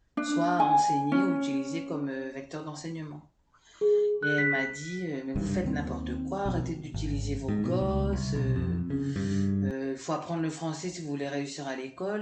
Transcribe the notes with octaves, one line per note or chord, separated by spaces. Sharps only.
D4
G#5
C#4
G#4
F#6
B6
F#1 C2 G2
D#2 C4
B1 F2 B2
G#1
G#2
B2
C#2
C2
B1
F2
C#3
G2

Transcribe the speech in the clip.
soit enseignée ou utilisée comme euh, vecteur d'enseignement. Et elle m'a dit, euh, mais vous faites n'importe quoi, arrêtez d'utiliser vos gosses, euh, euh, faut apprendre le français si vous voulez réussir à l'école.